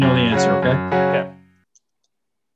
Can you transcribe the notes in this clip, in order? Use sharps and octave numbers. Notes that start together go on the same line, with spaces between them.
F#2
C#3 F#3 C#4 F#4
F#2
C#3 F#3 C#4 F#4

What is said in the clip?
know the answer. Okay. Okay.